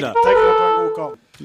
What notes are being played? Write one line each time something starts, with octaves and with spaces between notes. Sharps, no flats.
A#4
B4
A4